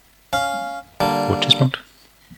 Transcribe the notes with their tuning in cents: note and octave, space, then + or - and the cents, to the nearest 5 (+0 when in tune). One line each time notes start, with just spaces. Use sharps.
C#4 +0 F5 +0
D3 +0 G3 -15 A#3 +0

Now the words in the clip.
på et tidspunkt.